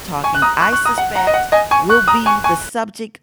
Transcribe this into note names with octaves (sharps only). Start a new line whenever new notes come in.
G#5 C#6
F#6
A#5 D#6
C#6 F#6
C#6 F#6
A#5 D#6
F#5
F#5 A#5
D#5
F#5
D#5 G#5
G#5 C#6
C#6 F#6
A#5 D#6
G#5 C#6
G#5 C#6